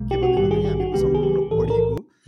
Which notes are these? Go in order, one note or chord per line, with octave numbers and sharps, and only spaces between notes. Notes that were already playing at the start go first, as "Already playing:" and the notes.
Already playing: B1 B2 G#3
G4
F#4
A#1 G#2 D#3 G3 G4
G#4
G4
F#4
C2 C3 D#3 G#3 B3 G4
G#4
G4
B1 A2 E3 A4
A4
A#4